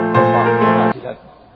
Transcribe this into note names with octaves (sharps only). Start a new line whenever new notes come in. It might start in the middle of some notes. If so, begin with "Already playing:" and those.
Already playing: A#2 F3 A3 C5
A#2 C5
A#4
F3 A3